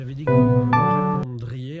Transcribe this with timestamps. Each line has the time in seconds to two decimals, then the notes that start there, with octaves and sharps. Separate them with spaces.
0.27 A#1 C3 B3 B4
0.73 D3 F#3 A5 D6